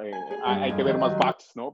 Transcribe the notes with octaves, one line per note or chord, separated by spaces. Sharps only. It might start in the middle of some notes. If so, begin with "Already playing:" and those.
G#5
G#4
G2
F2
D#3
F#3
C6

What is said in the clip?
Eh, hay que ver más backs, ¿no?